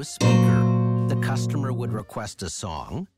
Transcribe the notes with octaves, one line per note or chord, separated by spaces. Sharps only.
A#2 F#3 C5